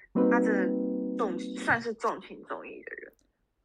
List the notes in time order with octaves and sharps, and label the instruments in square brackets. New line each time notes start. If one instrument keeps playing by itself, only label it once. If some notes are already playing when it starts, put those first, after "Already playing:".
[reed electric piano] G3 A#3 C4 D#4 F#4 B4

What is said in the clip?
他真的重算是重情重义的人